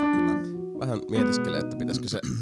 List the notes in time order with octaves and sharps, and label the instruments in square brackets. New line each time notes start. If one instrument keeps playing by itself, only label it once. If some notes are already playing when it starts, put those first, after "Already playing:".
Already playing: [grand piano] D4
[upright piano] F3
F3
F#4
D#4
F#4
[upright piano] G#3 [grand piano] B3
[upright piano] B2
D#4
B2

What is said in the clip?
Kyllä. Vähän mietiskelee, että pitäisikö se,